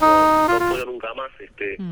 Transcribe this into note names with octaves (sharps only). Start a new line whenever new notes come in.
D#4
F4
F4